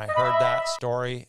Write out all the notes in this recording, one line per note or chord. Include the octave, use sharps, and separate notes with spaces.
D#5
B5
E5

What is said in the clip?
I heard that story,